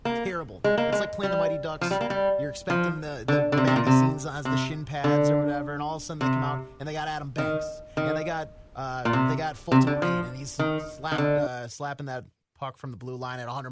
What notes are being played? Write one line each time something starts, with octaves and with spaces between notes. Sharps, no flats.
A#3
G#3
A#3
G#3
G3
F3
G3
A#3
G3
F3
D3
D3
C3
C3
A#2
C3
C3
D3
C3
D#3
D#3
A#2
C3
C3
D3
F3
D#3
D#3
D3